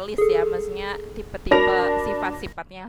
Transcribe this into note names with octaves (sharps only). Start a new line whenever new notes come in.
G#4 A4
D4 F#4 A#4 B5 A#6 F7